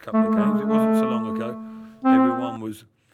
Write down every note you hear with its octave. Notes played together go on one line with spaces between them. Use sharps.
A3
G#3
A3
C4